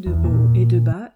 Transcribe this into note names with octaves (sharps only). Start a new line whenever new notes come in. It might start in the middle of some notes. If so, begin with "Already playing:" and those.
E2
A#2